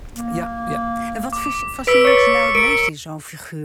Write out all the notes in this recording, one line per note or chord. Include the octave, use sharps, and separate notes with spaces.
A#3
D6
B4 E6 B6 D7
C#5 C#6 A6
A#4 C#7 D7